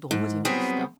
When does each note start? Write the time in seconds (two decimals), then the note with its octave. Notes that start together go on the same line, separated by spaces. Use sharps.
0.11 G#2
0.45 F#3 G3 B3 C4 G#4